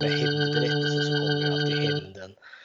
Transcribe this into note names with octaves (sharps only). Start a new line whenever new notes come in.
D3 F#6 G6